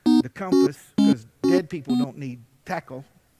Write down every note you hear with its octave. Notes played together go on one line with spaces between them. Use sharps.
B3 D#4
C#4 F#4
G#3 C#4
C#4 F#4
B3